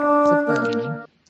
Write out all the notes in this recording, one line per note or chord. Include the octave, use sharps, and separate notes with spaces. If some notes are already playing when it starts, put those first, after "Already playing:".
Already playing: D4
A#3